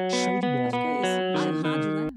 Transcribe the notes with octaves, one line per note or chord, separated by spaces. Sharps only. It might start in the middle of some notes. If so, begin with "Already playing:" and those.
Already playing: F#3
B3
B3
B3
F#3
D#3
D#3